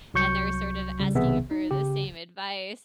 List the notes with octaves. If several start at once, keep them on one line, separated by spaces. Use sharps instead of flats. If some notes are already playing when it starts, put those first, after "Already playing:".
C2 F#3 C#6 G6 C#7
C#3 G3
B1 C3 D#3 B3 G#4 E5
D#4
C#3 G4